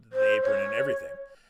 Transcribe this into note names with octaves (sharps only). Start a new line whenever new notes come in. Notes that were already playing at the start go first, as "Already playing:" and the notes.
C5
C#5